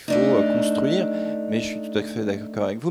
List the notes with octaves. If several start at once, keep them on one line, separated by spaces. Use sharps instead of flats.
A3 D4 D#4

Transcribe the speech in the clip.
faut euh, construire. Mais je suis tout à fait d'accord avec vous.